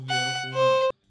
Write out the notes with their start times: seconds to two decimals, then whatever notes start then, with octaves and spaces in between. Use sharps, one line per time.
0.10 F#5
0.54 C5